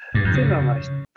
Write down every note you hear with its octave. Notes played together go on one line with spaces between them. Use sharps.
G2
F2
C#3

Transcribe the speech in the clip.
そういうのはまあ一